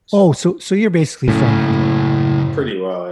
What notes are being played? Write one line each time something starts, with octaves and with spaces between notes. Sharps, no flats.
F#2 A2 C#3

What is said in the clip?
So Oh, so so you're basically from here then. pretty well.